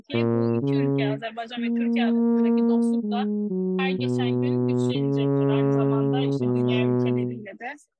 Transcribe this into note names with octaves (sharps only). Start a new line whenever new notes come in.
A#2
C#3
A#3
G#3
F#3
B2
C#3
B2